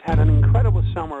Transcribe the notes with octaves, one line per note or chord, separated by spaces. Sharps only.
G#1 E2